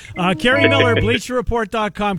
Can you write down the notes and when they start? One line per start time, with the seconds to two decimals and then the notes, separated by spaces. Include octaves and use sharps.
0.15 D#4
0.52 G#2 E4 A#4 C#7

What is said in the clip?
Uh, Kerry Miller, BleacherReport.com.